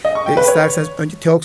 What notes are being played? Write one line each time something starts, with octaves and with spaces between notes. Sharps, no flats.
D#5
C#6
G5
B4
C#5